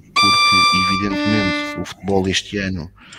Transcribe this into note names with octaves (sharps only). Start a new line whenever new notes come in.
D6
D4